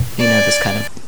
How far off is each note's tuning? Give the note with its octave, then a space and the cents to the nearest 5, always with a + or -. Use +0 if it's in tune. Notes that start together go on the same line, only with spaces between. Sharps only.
D5 +0 G#5 +0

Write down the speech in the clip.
you know, this kind of